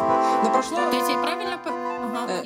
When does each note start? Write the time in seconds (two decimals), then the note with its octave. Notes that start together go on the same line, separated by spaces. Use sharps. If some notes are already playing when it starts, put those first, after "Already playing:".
Already playing: A3 C4 E4 G4
0.09 B4
0.32 B4
0.54 C5
0.77 B3 F4 D5
1.22 F5
1.45 G5
1.68 B3 F4 B5
1.85 B5
1.90 A5
2.13 E5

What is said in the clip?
Но прошло... То есть я правильно, ага. э...